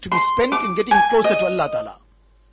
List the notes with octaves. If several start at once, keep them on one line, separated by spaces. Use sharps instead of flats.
C6
D6
G#5
D#5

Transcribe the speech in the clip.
to be spent in getting closer to Allah Ta'ala.